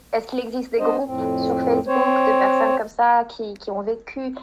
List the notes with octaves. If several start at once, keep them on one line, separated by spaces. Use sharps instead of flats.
B3 D4 C5 D#5
F2 A2 C4
C4 C5 C#5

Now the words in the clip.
est-ce qu'il existe des groupes sur Facebook de personnes comme ça qui, qui ont vécu?